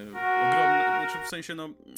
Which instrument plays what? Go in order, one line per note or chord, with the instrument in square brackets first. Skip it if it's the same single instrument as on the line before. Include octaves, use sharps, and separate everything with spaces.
[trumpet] F#4 [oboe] A#4